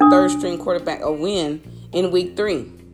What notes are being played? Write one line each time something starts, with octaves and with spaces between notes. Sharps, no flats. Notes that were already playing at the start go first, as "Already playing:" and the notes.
D4 D#6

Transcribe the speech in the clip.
third string quarterback a win in week three.